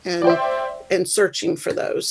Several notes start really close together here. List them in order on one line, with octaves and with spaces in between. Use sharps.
D5 G5 C5 E5